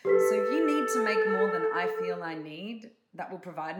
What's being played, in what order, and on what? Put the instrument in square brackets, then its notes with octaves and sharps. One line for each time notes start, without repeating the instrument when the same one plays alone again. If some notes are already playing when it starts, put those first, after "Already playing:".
[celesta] G4 B4 B6 [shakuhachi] A4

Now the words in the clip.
So if you need to make more than I feel I need, that will provide